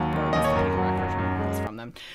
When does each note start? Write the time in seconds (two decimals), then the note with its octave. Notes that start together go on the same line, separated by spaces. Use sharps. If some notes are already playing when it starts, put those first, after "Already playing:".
Already playing: D#2 F#3
0.14 D#3
0.33 D#2 D#5
0.44 C#5
0.55 F#2 A#4
0.77 F#3
0.98 F#3
1.19 F#2
1.39 G#3